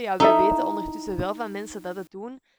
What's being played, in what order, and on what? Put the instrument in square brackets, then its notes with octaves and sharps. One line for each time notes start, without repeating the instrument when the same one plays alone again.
[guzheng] D#4 [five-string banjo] E4 A4 E5